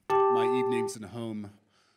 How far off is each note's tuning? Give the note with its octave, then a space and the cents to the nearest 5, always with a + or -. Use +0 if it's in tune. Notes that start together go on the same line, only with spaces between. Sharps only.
G4 +0 A5 +5